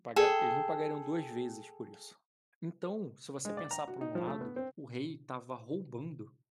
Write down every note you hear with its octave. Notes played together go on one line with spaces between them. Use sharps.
G#4 A4 G5
G#3
D5
A#5
F#4
D#4
F3
A3
B3
C4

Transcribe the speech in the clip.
Eles não pagariam duas vezes por isso. Então, se você pensar por um lado, o rei estava roubando